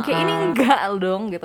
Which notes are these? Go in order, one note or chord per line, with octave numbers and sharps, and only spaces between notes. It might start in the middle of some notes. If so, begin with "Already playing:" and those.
E3